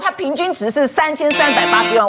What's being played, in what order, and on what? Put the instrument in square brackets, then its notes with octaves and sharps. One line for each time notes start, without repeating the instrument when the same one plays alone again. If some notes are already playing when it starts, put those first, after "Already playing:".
[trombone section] F3 D#4 F4 [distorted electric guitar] E5 A5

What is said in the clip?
它平均值是三千三百八十万。